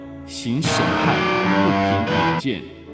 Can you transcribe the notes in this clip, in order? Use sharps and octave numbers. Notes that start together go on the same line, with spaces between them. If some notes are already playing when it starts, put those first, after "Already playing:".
D#3 A3
F#3 D5
G2
E2 B4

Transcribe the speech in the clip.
行审判不凭眼见，